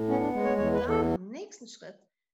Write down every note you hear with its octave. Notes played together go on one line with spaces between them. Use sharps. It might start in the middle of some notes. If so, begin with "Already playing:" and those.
Already playing: A2
B3 C#4
D4
G#3
C#5
E2 C#5
B4
E2
A4